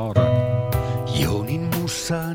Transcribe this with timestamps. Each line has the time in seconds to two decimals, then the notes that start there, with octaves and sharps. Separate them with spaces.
0.16 G#2 B2 E3 B3 D#5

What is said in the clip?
alright. Jounin musa